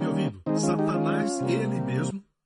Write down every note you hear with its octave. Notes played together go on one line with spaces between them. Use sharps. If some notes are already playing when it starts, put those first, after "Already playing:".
Already playing: D#3 G3 A#3 C#4
D#3 G#3 C4 D#4
C#4 F4
D#4 G4
C#4 F4
C3 G3 A#3